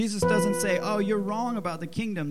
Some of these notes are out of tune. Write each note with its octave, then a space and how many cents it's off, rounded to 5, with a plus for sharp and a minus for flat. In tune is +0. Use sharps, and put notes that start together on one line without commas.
F3 -20 B3 +5 B4 +0